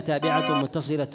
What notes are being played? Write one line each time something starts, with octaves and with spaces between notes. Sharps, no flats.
C4 D#5 F#5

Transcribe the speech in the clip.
تابعة متصلة